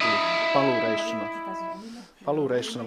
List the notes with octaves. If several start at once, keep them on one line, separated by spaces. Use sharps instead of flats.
E4 D#5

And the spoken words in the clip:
tuli paluureissuna. Paluureissuna,